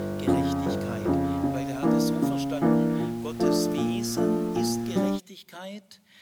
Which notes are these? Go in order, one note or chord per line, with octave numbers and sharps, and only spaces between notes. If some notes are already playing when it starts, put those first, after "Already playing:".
Already playing: G1
F2 C#3
G1
F2 C#3
C#3
E3 A#3 D4
C#3
E3 A#3 D4
A#2
F3 A3 D4
A#2
F3 A3 D4
A#2
G3 D4